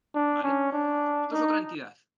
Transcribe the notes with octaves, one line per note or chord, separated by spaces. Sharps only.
D4
C#4
D4
D#4